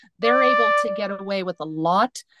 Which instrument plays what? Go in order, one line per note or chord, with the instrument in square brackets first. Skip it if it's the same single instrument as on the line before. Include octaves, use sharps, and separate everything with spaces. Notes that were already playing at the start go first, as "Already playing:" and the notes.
[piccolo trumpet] D5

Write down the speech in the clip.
they're able to get away with a lot